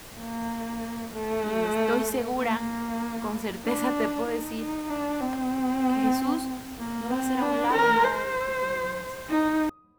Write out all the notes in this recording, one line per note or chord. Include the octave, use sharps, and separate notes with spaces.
A#3
A3
A#3
D4
D#4
D#4
D4
C4
A#3
C4
D4
A#4
C5
D#4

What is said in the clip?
Y estoy segura, con certeza te puedo decir, que Jesús no va a hacer a un lado nada de lo que tú le digas,